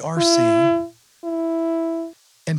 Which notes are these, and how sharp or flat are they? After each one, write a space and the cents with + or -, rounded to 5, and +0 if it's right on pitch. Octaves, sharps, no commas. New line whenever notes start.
E4 +35
E4 +0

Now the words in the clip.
are seeing and